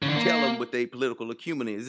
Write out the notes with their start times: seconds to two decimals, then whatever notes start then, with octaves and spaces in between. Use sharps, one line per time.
0.02 C#3
0.09 D3
0.16 A#3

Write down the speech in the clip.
tell them what their political acumen is.